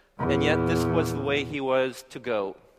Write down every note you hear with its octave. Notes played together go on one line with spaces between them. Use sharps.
E2 A#2